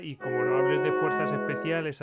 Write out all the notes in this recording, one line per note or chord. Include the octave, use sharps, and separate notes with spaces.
G#2 F#4
F#3
G#2
G#3
E2
E2